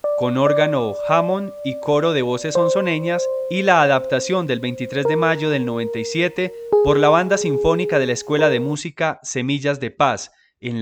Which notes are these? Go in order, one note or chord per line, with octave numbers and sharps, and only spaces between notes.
D5
D5
C5
A#4
G#4
A#4